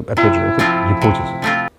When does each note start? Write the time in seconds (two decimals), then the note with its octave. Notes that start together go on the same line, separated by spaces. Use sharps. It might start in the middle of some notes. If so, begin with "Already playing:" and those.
0.17 C3 E4
0.59 F3 A3 C4 F4
1.02 C3
1.42 F3 A3 C4 F4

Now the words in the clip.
опять же, это гипотеза.